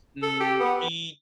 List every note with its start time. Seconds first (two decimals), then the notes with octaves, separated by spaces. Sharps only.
0.22 A4
0.40 G4
0.60 B3